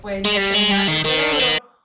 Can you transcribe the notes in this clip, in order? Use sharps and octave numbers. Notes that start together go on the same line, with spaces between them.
G#3
G3
G#3
G3
D#3
D#3
D3
D#3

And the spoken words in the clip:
pues les tenía el cerebro